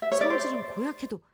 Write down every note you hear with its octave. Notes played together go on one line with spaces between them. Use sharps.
E5
C#5
D5
C5